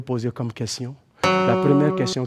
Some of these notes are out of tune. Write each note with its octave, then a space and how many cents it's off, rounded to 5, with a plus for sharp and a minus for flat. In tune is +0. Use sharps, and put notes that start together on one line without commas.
F#3 +10